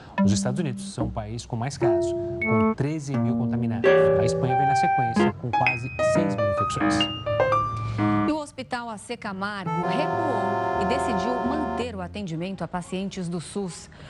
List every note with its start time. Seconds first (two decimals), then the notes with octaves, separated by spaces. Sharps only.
0.18 G3
1.00 B1
1.81 F4 E5
2.42 A3 C#7
3.14 A#2
3.84 E3 G4 C#5 D5
4.49 G5
5.16 G#3 F4
5.53 G#5
5.67 D#7
5.99 D#5
6.15 G2
6.38 D5
6.58 D#6
6.80 G#1
7.01 F7
7.26 D5
7.40 C5
7.52 D6
7.98 G#2
9.66 E3 A4
9.82 C3 F#3 F4
10.13 A2
10.73 A1 E2
11.45 D#2 A#3
11.80 F2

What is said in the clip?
Os Estados Unidos são o país com mais casos, com 13 mil contaminados. A Espanha vem na sequência com quase 6 mil infecções. E o Hospital AC Camargo recuou e decidiu manter o atendimento a pacientes do SUS.